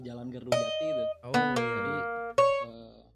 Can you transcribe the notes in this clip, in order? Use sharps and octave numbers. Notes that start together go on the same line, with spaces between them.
D#5
B3
A#3
C#5